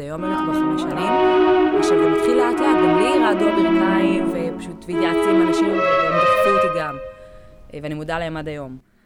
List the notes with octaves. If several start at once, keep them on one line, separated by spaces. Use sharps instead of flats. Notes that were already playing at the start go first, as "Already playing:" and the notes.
F#3 C4 D#4
D#4 F#4
E4 G#4
D#4 F#4
F#3 A3 C#4 E4
E4 G#4
C#5 E5
C5 D#5